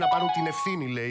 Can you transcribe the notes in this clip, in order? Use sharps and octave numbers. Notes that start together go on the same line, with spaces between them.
F#5
B5
F#5
G#5
C#6